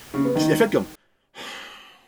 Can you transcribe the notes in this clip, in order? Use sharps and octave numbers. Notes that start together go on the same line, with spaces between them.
C#3
B3
D#3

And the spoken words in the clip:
qu'il a fait comme,